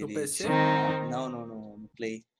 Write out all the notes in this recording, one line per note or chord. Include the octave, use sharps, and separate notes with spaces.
D#3 C4 D#4